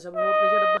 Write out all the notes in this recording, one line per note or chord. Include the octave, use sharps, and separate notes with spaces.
D#5